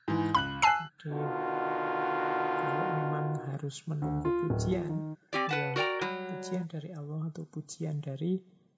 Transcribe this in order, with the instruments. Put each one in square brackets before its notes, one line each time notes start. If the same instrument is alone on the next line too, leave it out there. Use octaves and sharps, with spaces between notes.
[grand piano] G#2 E3
[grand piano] C#2 F#6 F#7 [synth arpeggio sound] B5
[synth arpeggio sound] G#5 A5 C7 [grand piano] E6 F#6
[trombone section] B2 D3 D#3 F4 F#4
[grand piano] D2
F4
D1
F3
D#3
[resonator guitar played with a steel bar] C4 G4 D5
B4 F#5 A5
F#4 A#4 D5 G5 A#5
F#3 G3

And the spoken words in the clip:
Jadi, kalau memang harus menunggu pujian, ya pujian dari Allah atau pujian dari